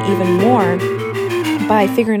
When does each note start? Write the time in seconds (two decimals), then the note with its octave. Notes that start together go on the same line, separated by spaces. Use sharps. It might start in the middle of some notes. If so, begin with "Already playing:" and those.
Already playing: A2
0.09 F4
0.23 F4
0.38 A#2 G4
0.59 G4
0.79 G4
0.98 A4
1.14 G4
1.29 F4
1.44 D#4
1.58 D4
1.79 C4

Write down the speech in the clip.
even more by figuring